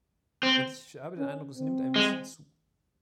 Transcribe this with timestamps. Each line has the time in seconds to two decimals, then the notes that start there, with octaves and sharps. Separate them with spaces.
0.43 C4
1.19 C#4
1.58 C4
1.96 G#3